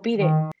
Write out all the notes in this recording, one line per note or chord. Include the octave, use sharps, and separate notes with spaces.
D#3